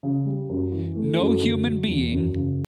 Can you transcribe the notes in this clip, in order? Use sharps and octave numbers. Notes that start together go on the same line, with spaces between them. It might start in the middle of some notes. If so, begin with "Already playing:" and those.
C#3
G3
F#2
E3
A3
F#2
D3
F#3
E2
F#2
C#3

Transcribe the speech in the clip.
No human being